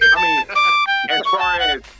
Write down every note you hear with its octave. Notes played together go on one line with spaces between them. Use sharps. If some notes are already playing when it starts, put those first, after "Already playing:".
G6
A5
D6
G5
F#5
C#6
A5
F#5